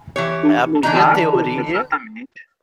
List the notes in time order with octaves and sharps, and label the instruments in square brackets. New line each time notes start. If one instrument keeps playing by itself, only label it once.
[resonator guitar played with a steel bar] E3 G4 C#5
D3 E3 D4 D#4 A#5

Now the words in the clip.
O- A no minha teoria- Exatamente.